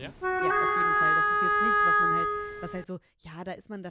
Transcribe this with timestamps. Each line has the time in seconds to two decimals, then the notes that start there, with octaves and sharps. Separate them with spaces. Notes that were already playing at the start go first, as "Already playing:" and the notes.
0.22 F#4
0.40 F#4
0.51 G#4